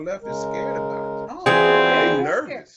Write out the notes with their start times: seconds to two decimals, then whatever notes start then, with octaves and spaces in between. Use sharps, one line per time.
0.22 C#3 G#3 A#4
1.46 E3 C4 F4 F#4 G#4 D5